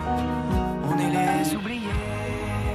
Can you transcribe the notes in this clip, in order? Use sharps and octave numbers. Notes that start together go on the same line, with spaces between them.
B3 F#5
F#3
D3 G#5
G5
F#5
G5
D#4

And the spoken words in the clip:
On est les oubliés,